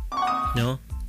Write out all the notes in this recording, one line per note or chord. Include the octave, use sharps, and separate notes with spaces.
D6
C#6
F#5
D#6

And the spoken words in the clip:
no?